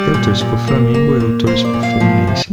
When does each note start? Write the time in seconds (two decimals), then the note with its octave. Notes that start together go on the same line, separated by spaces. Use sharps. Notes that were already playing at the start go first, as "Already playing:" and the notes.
Already playing: G3 D5
0.14 A#2
0.41 A#2
0.68 A#3
0.94 A#3
1.20 A#2
1.47 A#3 C5
1.65 D5
1.74 A#2
1.83 F5
2.00 F3
2.27 C3